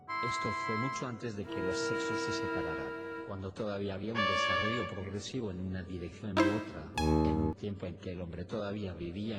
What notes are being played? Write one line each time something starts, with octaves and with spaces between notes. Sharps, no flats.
E4 C6
E4 A#4
C#5 D5
D#4 E4 C5
D#2 G#5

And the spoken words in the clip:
Esto fue mucho antes de que los sexos se separaran, cuando todavía había un desarrollo progresivo en una dirección u otra, en un tiempo en que el hombre todavía vivía